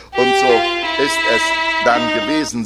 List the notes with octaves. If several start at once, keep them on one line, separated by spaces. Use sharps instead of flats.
G4
F4
E4
D#4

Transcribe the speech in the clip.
und so ist es dann gewesen.